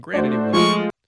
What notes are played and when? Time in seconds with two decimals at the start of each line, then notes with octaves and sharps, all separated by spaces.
0.13 A3 D4 F#4 C5
0.53 F3 G#3 F4 C#6